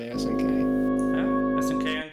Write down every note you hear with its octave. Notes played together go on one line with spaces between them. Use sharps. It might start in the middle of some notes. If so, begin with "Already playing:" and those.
G#1 C#5